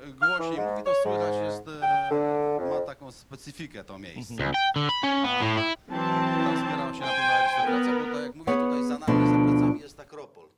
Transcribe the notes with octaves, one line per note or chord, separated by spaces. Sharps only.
F6
E3
G#2
C#5
G#2
G5
D3
F2
C#2
G5
D3
B5
C#4
B3
A2
E4
E3 F#3 C4 A5
C5 G5 G#5
B3 A#4
B3 G#4 B4 C#5 F#5
D2 B2 D3 F3 D4 A5